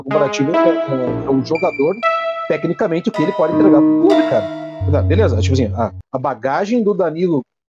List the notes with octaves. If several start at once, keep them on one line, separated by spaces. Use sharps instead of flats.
G#3
E4
A#1
D7
E5
D#5 B5
D#3
E4 F5 A#5
F#2